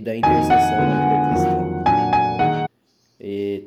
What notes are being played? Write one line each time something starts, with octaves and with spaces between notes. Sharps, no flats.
F2 D#3 A#3 D#4 F#4 G#5
F#5
D3 G#3 B3 F4
F2 D#3 F#3 A#3 F4
A#2 F#3 D4 G#5
G#5
D#3 A#3 D#4 G#4 F#5